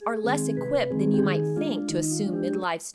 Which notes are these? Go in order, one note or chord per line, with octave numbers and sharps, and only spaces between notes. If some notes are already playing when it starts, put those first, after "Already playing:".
Already playing: G#4
D#3 G#3 C4
C3 B4
D#3 G#3 C4 G#4
G4
D#3 G#4
G#3 D4 F4
D#3 D#4
F4
G#3 D4
G4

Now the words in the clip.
are less equipped than you might think to assume midlife's